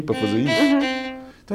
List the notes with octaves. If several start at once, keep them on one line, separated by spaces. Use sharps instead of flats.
C4
E4
C4